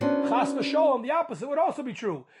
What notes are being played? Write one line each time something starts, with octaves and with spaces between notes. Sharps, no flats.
B3 C#4 D4 F#4 B4 C5